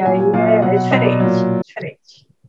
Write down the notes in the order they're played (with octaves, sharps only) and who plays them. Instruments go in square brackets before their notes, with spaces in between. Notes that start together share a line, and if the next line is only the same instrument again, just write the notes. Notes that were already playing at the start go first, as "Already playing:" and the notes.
[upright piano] A#2 F#3 G#5
G#5
A#2 F#3 F5
D#5
B2 F#3 F#5
F#5
B2 F#3 D#5
D5
A#2 F#3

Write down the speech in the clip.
aí é, é diferente, é diferente.